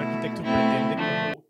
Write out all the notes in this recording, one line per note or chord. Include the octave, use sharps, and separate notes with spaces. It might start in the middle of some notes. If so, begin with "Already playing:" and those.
Already playing: B2 A3 E4
B2 A3 C4 E4
D3 F3 A3 D4